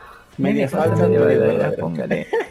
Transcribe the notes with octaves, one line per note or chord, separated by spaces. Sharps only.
G3
G#3
A2